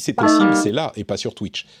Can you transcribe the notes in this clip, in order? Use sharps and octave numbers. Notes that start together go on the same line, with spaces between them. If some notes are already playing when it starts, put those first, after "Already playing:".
A#3
A3 D#4 A4 D#5
G3 A#3